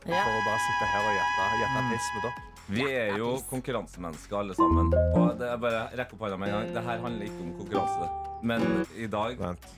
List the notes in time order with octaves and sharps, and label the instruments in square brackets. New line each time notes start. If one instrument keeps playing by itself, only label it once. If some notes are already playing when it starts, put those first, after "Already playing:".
[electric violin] G#5 B5
[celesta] E4 C6
[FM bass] E2
[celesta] C5 D#5
[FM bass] F3 [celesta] D4
[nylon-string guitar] F3
G4
E2 E3 F#3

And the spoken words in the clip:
Ja. For å bare sitte her og gjette, gjette piss med dere. Vi er jo konkurransemennesker alle sammen. Og det er bare rekk opp hånda med en gang. Det her handler ikke om konkurranse. Men i dag Vent.